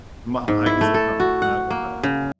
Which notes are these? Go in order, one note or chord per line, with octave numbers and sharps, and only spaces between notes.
G#2
E4
A3
A4
F#4
F#5
A#3
C#3